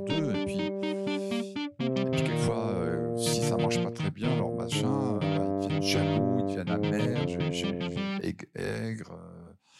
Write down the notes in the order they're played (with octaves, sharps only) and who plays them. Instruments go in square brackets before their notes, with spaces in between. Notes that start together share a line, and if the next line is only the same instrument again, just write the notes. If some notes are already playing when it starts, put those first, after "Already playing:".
Already playing: [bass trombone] G3
[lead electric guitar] D#4
D4
D#4
D#4
D4
A#3
D4
[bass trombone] C3 [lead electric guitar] A#3
[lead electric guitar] G3
D#3
[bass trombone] A#2
[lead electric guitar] D#3
D3
D#3
F3
D#3
[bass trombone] A#2 [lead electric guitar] D#3
[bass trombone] G#2 [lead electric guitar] D3
[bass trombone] G2 [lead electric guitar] D#3
[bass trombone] G2 [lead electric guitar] D#3
[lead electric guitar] D#3
[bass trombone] G#2 [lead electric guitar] F3
[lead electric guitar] D#3
D#3
[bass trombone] F2 [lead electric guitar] D3
[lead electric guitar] D#3
G3
F3
G3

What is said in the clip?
d'eux, et puis, et puis quelquefois, euh, si ça marche pas très bien, leur machin, euh, ben, ils deviennent jaloux, ils deviennent amers, aigres.